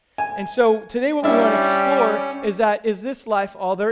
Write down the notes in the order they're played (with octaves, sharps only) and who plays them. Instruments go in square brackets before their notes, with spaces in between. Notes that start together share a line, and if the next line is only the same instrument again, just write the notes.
[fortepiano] G#5
[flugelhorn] G3 [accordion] C#4 [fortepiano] D4 E4 E5